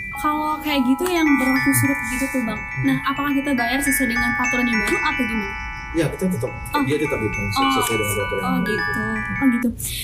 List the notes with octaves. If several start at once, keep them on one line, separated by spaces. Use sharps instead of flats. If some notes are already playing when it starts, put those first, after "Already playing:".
Already playing: B6 D7
G#5 C#6 E6
G#5 B5 E6
C#7
A5 D6 F#6 B6 D7
B6
A6 C#7
B5 D6 F#6 B6 D7
C#7 E7
G#5 D6 F#6 C#7 E7
C#7 E7
B6 D7
A6 C#7
A5 C#6 E6 F#7
E7
D7
C#7
G#5 C#6 F#6 G#6 B6
A6 C#7
G#5 D6 F#6 A6 C#7
C#7 E7
B5 F#6 B6 D7
C#7 E7
D7 F#7
A5 E6
A5 C#6 F#6
G#5 B5 E6 C#7 E7
E7
B6 D7
D7
A5 D6 F#6 C#7 E7
C#7 E7
B5 D6 F#6 D7 F#7
C#7 E7
B5 F#6
G#6
G#5 B5 D6 F#6 A6
B6 D7
G#5 B5 E6 A6 C#7